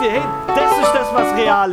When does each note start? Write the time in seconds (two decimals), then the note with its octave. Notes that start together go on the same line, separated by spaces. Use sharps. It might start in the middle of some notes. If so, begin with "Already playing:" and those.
Already playing: F#4 A4
0.14 C#3 E3 A3
0.48 F#4 A4
0.60 F#4 A4
0.71 G4 B4
0.82 B2 A3 B4 D5
1.18 D4 F#4
1.46 D4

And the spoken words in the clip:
dir, hey, das ist das, was real